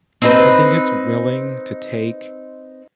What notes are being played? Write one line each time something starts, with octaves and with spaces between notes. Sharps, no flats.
C4 D#4 B4